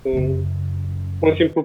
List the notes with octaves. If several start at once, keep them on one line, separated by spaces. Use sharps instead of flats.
F#2 C#3